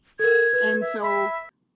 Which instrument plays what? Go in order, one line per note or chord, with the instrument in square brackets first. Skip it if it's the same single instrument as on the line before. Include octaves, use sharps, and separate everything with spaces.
[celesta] A4 A#4 [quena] G#6
[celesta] B4
[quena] E5
[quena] E5 [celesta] B5 B6